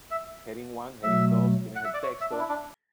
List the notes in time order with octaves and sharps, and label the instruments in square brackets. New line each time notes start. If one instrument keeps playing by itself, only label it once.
[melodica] E5
[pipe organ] B2 F#3 A3 [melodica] E5
[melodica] F#5
E5
D5
C#5
E5
D4
E4
D4